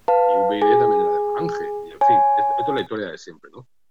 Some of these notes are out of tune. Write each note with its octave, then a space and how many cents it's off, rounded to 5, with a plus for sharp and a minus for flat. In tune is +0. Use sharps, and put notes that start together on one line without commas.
B4 +10 F5 +0 A5 +15
G#4 +0 G#5 -10
C#5 +0 G#5 +5